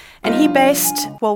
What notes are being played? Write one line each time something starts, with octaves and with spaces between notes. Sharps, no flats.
G3 B3 D#4 F4
C2 F2 D4
D5
G#5
C#2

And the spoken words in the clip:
And he based, well,